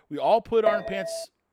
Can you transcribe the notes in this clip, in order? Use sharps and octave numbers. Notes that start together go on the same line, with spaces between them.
E5